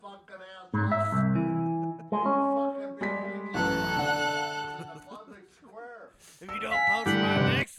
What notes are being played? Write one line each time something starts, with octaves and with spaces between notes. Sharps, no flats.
G#2
E5
C2
E3
G#3
C#4
G3 G#3 B6
A1 F#2 A4 B4 F#6
D3 F#5
E6
F5 G#5 B6
G2 D3 E3 A3 G4 F#5
F1